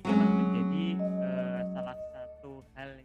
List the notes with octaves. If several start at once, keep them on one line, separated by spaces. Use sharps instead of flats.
F#3 G#3 A3 C4 C#4
D#5